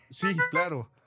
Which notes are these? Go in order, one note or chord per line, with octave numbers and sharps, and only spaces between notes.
A4
B4
C5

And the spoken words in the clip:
Sí, claro.